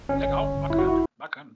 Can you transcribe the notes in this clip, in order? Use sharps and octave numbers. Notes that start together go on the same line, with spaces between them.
G1 C#4
G1
G1
G1
F#2 E4
F#4
E4